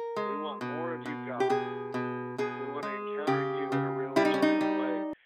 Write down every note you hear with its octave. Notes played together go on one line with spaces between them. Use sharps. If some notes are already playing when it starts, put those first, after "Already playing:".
Already playing: A#4
G#3
B2
B2
G4
B2 G#4
B2
B2 G#4
G#3
C#3 G4
C#3
G3 E4
D#4
C#4
D#4
G3